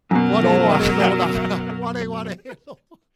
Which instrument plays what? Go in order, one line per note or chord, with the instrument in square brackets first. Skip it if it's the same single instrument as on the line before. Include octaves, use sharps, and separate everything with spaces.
[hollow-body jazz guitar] F#2 B2 [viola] F#3 A#4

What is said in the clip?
哇嘞哇嘞罗啦，哇嘞哇嘞罗，